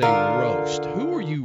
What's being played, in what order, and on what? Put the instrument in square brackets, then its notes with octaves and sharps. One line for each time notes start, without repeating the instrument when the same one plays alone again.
[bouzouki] D3 F4 A#4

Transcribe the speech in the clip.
a roast. Who were you?